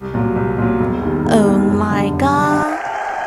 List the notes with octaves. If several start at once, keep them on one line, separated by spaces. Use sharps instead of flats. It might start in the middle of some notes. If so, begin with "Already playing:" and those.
Already playing: C2
A#2 F#3
C2
A#2 F#3
E1
D#2 D#3 G3
E1
D#2 D#3 G3
F#2
D3 G3
F#2
D3 G3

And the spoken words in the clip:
？Oh my god！